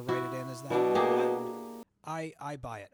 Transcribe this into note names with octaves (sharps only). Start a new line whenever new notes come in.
E4 F#4
B2 D4 E4 F#4
A#3 G4 G#4